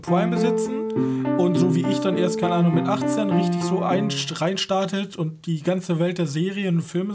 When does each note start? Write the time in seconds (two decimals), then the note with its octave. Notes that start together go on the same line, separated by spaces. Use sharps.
0.07 F3
0.36 A3
0.66 A3
0.96 C3
1.25 D4
1.55 C3
1.84 D4
2.13 A3
2.43 F3
2.73 C3
3.01 D4
3.31 F3
3.61 F3
3.90 C#3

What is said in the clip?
Prime besitzen und so wie ich dann erst, keine Ahnung, mit 18 richtig so ein, reinstartet und die ganze Welt der Serien und Filme